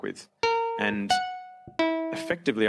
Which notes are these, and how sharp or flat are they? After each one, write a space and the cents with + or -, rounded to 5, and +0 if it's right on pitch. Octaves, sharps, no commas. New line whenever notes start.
A#4 -25
F#5 -10
E4 -25